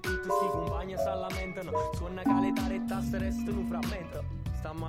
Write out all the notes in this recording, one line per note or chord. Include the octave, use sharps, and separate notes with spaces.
F#4 F#6
G4 G#4 D5 F5 B5 C6
C#5 E5 F5
C#7
A#4 D#5 B5
A#3 C#4 B5